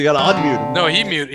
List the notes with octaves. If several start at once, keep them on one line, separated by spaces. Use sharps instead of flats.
G3
F#3
C4
D3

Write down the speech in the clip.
you got to unmute him. No, he muted.